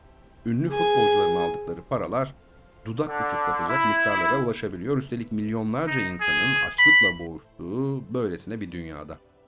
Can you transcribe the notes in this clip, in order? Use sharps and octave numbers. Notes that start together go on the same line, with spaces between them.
G#4 G#5
D3
E4
D#4
G#4
B5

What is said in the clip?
Ünlü futbolcuların aldıkları paralar dudak uçuklatacak miktarlara ulaşabiliyor. Üstelik milyonlarca insanın açlıkla boğuştuğu böylesine bir dünyada.